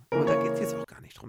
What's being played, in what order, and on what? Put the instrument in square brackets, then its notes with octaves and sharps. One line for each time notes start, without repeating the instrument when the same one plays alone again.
[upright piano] C#3 E3 A#3 A#4
C#5